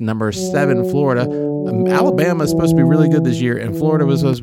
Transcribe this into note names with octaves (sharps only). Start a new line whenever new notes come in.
F#3
D3
F#3
E3
E3